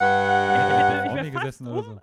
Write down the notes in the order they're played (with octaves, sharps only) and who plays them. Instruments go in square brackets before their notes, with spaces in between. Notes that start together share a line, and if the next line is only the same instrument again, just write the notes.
[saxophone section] G2 F#5